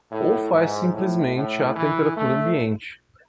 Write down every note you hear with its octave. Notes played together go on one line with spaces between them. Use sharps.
A2
G#2
A2
A2
E3
A3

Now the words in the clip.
ou faz simplesmente a temperatura ambiente.